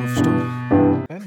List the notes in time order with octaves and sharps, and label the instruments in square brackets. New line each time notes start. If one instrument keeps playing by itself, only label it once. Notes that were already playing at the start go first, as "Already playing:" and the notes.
Already playing: [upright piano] B2
[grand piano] G2 E3 B3 D4 G4
[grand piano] G2 E3 B3 D4 G4 [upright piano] C3